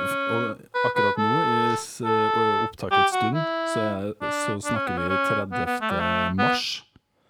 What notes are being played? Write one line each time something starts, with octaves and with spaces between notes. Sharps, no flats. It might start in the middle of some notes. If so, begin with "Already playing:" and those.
Already playing: C#4
B4
B4
A4
A4
G4
F#4
E4
D4
D4
C#4
B3
C#4
C#4
B3
B3
A3
G3
A3
B3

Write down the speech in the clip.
og akkurat nå, i opptaket opptakets stund, så, er, så snakker vi 30. mars